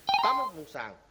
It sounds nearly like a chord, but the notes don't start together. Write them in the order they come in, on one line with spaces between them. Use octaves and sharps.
G5 G#5 A#5 C6